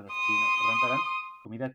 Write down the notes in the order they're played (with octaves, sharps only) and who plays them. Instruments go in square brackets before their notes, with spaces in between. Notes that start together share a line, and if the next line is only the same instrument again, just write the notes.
[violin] C6 D#6